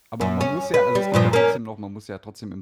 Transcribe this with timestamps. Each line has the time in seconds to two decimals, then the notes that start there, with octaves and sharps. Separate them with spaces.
0.21 F#2
0.41 C#4
0.74 B4
0.95 G3
1.14 G2 A#2 F3
1.33 A#3 C#4